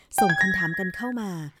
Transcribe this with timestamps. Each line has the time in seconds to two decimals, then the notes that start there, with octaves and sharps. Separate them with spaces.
0.18 G5
0.30 G#6
0.41 A#6